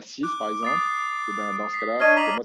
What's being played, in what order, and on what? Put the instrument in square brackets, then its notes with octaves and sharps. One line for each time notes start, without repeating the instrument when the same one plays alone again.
[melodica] D6 [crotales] F#6
[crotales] D#6 A6 C7
B6 C7
[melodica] D4 C#5 D#5 [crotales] F6 D#7
[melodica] A#5 [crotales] D6 B6 F#7